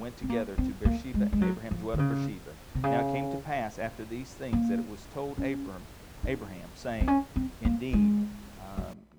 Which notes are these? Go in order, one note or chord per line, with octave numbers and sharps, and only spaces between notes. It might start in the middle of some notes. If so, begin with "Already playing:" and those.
C4
A#3
C4
A#3
G#3
G#3
F#3
F3
D#3
C#3
C3
C#3
A#3
C#4
D#4
C4
C#4
C4
A#3
G#3
F#3